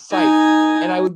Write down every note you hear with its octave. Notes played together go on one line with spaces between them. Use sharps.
D#4 G#5